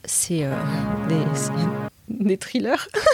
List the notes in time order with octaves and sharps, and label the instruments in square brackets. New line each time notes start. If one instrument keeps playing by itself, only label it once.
[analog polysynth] A#2 C#3 G#3